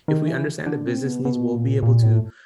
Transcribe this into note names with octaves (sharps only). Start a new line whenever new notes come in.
D#3
E3
D3
C3
B2
B2
A#2
A#2
A2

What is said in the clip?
If we understand the business needs, we'll be able to